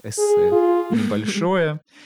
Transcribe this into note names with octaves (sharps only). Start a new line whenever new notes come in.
G#4
F4